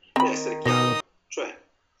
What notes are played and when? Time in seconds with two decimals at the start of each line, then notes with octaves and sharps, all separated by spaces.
0.16 D#3 C4 B5
0.65 B2 D#4 D#5 D#6